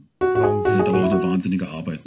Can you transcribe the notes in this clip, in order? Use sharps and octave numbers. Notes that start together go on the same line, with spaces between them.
F#4
F#4
G#4
F#4
G#4
F#4
E4
F#4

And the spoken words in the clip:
Warum sind das ist halt aber auch eine wahnsinnige Arbeit.